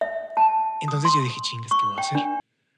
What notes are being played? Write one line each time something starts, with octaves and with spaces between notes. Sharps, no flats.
E5
A5
D#6
C6
C#6
G5
D4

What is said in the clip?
Entonces yo dije, chingas, ¿qué voy a hacer?